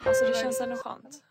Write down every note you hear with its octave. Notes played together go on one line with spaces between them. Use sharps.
C5